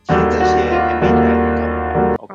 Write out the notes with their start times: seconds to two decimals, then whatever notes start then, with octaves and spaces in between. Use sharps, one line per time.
0.09 D#2 D3 G3 A#3 F#4
0.41 F#4
0.71 F4
1.01 D#2 D3 G3 A#3 F#4
1.94 D3 G3 A#3 F#4